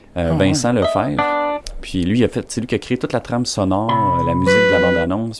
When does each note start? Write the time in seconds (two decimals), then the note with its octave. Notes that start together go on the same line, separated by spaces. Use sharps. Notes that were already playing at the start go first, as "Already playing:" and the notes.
0.82 D#5 E5
1.19 B3 D4
3.89 C3 B5
4.46 F#3 B4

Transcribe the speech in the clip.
ah, Vincent Lefebvre. Puis lui, il a fait, c'est lui qui a créé toute la trame sonore, euh, la musique de la bande-annonce.